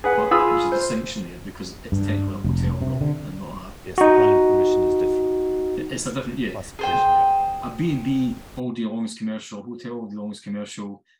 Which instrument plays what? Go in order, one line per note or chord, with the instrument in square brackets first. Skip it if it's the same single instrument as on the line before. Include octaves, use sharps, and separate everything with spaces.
[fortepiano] G#4 B4 F#5
F4 G#4 B5 D#6 E6
C5
[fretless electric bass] G2
F1
C3
D3
[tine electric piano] D#4 F#4
[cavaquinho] G#4 C5 G5